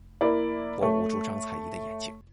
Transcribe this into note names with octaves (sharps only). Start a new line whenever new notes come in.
A#3 E4 A#4 D5
A3 C#5